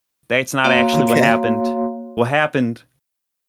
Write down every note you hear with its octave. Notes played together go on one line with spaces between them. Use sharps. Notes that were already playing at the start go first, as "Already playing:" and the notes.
A#3 F#4 C#5 F5 C6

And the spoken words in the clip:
That's not actually what happened. What happened